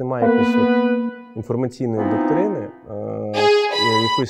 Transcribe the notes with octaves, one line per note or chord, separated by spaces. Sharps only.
A#3 B3 B4
E3 F3 B3 C4 D#4
G#4
B5